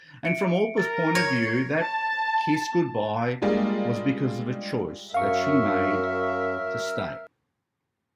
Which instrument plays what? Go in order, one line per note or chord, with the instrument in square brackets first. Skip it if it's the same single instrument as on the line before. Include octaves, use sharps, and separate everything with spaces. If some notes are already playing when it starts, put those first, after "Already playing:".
[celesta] E5 C#7 D7
[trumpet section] A#4 [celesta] A6
[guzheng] C#5 [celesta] A#6
[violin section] A5
[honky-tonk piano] G3 G#3 A#3 D4 F4
[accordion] F#2 [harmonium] A#4 [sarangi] E5 [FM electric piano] F5 C#6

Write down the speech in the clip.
And from Orpah's point of view, that kiss goodbye was because of a choice that she made to stay.